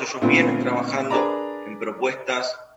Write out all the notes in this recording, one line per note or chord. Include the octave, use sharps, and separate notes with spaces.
A#2 D3 A3 B3 C4 F4
D4 G#4 A#4 B4 D5 A#5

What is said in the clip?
Ellos vienen trabajando en propuestas